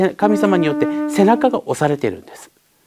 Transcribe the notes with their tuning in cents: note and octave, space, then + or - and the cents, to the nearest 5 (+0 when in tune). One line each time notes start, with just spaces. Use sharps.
D4 +30